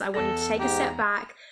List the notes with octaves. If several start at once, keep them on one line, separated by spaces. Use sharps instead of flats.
E2 A4 A#6
G#2 G4 A#5